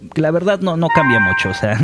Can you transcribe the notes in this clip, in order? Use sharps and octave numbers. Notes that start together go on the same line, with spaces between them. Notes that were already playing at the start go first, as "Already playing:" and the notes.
A#5
C6
G5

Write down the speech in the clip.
la verdad no, no cambia mucho, o sea,